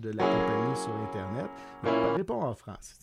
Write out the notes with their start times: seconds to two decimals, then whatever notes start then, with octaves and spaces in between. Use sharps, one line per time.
0.20 F#3 A#3 C#4 E4 G#4
1.84 A#2 A#3 C#4 E4